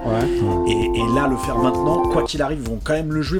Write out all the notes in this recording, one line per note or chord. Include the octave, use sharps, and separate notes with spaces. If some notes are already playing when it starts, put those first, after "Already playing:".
Already playing: F3 C4 E4 A#5
F3 A3 C4
G3 C4 E4 C6
A3 C4 F4
G5
A#3 A5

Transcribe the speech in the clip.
Ouais. Et, et là, le faire maintenant, quoi qu'il arrive, ils vont quand même le jouer,